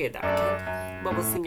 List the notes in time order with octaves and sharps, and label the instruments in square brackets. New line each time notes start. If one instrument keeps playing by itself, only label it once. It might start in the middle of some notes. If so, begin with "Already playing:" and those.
[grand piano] F#2 [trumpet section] A3 D4 A4 D5
[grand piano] F#2
A2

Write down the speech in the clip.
ederken babasını